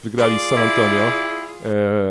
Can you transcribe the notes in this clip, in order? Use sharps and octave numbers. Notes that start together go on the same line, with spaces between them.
F4 G#4 D5
E4